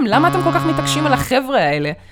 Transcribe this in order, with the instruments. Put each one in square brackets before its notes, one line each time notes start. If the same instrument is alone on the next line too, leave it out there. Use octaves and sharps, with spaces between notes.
[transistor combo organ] C#3